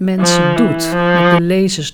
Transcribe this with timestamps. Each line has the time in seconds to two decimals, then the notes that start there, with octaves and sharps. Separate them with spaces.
0.20 F3
0.56 E3
0.92 F3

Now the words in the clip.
mensen doet, met de lezers